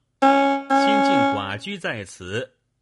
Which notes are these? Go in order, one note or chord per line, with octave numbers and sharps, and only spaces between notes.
C#4
C#4